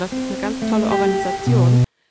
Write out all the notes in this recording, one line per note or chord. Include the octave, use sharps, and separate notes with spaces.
C4
A3
G4
B2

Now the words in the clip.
Das ist eine ganz tolle Organisation.